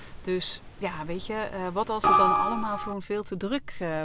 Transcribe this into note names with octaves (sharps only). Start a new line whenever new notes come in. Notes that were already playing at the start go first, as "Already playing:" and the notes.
G#5 D6 D#6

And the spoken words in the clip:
Dus ja, weet je, uh, wat als het dan allemaal gewoon veel te druk uh,